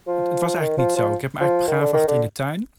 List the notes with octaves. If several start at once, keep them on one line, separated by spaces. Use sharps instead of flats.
F3
D#3
F3
F3
F3
D#3
D3
D#3
D3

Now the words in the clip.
Het was eigenlijk niet zo. Ik heb me eigenlijk begraven achter in de tuin.